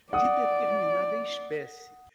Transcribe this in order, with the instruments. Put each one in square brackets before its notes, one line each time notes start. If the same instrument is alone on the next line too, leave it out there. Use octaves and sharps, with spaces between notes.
[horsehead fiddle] D5 [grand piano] F#5 D#6